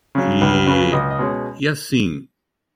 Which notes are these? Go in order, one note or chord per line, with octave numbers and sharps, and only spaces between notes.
C#3 F#3
C#2 B4
C#3 F#3 B4
C#2 D#5
D#5
B2 G#3 C#4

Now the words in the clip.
E, e assim,